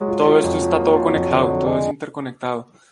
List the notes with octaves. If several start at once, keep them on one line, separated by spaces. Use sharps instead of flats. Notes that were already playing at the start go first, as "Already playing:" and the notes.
Already playing: F#3 G#3
F4
F4
F2
F3
A#3
F4
F2
D3
F2
D3 G#3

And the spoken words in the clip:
todo esto está todo conectado, todo es interconectado.